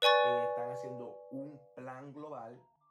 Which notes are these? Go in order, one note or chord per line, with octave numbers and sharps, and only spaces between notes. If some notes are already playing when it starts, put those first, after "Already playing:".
B4 D5 G#5 C#6 A6